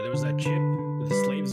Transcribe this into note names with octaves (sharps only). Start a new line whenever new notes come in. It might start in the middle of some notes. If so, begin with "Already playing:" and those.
Already playing: C5
D3
D3 B4
D3
G3 B4